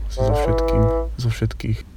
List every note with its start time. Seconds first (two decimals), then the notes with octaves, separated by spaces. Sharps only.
0.18 C3
0.31 D3
0.44 E3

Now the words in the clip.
si so všetkým, zo všetkých.